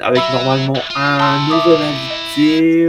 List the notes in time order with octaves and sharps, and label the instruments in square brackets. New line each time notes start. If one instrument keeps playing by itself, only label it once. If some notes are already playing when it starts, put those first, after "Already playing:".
[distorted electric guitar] F#3 [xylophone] E5 B5 E6
[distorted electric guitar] F4
[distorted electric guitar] E4 G5 [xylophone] A5 C6 E6
[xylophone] E5 D6 D#6
D#5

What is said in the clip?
avec normalement un nouvel invité.